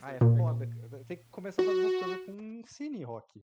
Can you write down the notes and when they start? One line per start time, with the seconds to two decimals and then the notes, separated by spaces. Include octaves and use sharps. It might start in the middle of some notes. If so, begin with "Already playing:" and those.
0.21 A#2
1.59 F#4